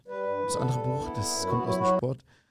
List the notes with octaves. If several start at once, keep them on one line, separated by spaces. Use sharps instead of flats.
G3 B4
G2
E3
B3 A4
G3
G2
B3 E4
B3
F#2
B3 F#4
F#4
F#3 E4
F#3 F#4